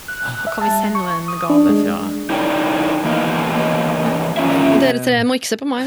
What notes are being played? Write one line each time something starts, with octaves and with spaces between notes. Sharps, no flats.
F#6
E5
A5
C#6
D#6
D4
G#3
D#4 E4 A#4 C#5 D5 G5
E3 A#3 B3 A#4 D#5
G2 C#4 F4 E5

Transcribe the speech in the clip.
Da kan vi sende henne en gave fra Eller? Jeg, Dere tre må ikke se på meg.